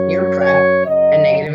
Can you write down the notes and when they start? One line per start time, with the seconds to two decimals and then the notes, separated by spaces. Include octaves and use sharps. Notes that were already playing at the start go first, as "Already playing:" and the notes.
Already playing: F#2 F#3 C#5
0.38 C#5
0.85 F#2 C#3 F#3 D#5